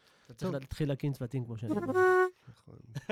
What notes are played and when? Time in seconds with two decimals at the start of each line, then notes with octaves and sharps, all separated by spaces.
1.68 D#4
1.74 G#3
1.81 F4
1.87 C4
1.93 F#4